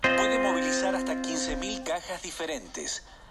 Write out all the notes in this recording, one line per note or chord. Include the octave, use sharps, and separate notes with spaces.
C4 F4 C5 D#5